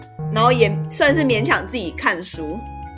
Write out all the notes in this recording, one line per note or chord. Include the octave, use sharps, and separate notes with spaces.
D#3
D3
C#3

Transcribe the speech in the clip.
然后也算是勉强自己看书，